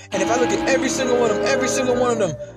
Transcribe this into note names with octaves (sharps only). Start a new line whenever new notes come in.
A#2 C#4 D#4 E4 G#5
G#4 C5 D5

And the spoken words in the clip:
And if I look at every single one of them, every single one of them